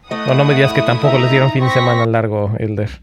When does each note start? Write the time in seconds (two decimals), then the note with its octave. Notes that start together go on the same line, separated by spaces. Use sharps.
0.11 A3 E4 D#5 F#5 D#6
1.04 D#4 E5 A#5
1.61 C4 C#6 A#6 B6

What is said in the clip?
O no me digas que tampoco les dieron fin de semana largo, Elder.